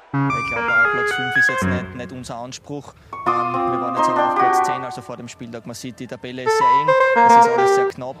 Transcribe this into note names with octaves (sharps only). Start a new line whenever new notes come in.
C#3
D6
A#3
F5
G#4
F#5
G#6
C5
F#2
C#6
F4 C6 D6 D#6
C4
D#4 C5 C6
D4 G5
F#4 G4
A4
B5
C5
C5
A#3
A#3
A#4
G4